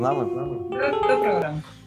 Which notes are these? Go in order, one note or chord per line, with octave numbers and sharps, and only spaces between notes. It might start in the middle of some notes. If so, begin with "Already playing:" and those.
Already playing: F4
F#4
G4
G#4
A4
G#4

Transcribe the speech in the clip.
нами? Доброго ранку.